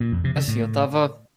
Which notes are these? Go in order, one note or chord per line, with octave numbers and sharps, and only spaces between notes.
A#2
F2
C3
C#3
A2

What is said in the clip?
assim, eu tava